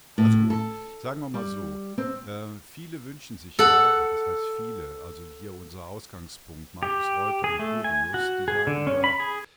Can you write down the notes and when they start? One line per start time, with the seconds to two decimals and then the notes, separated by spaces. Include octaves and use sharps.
0.18 A2
0.50 A4
1.34 G3
1.98 C4
3.59 A4 F#5
6.83 G4
7.44 G#4
7.59 A3
7.84 G#5
8.14 F#4
8.48 G#4
8.67 D3
8.87 C#4
9.04 B5
9.20 G#4